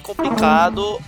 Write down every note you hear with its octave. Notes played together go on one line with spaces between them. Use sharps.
E4
C#4
A#3
A3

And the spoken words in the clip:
complicado